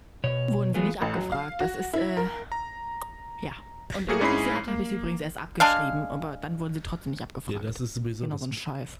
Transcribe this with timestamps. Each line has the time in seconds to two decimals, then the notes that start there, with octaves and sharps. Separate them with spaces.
0.24 B2 C#5
0.74 E3 G#3 A3 B3 F4 G#4
1.02 A1
1.15 F#3
1.32 F5
1.60 F#4
1.93 E4
2.17 A#4
2.52 A#5
4.08 A2 A3 A#3 G#4 A#4 C#7
4.21 G#2 C#4 E4 G#4 B5 C7
4.68 A#3
5.60 G#3 D4 F5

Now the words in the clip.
wurden sie nicht abgefragt. Das ist, äh, ja. Und wenn ich sie hatte, habe ich sie übrigens erst abgeschrieben, aber dann wurden sie trotzdem nicht abgefragt. Ja, das ist sowieso genau so ein Scheiß.